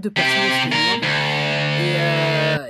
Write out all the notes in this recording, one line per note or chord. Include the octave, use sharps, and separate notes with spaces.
C3 G4
A#2 A#4
D2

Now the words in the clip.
de personnes, excusez-moi, euh,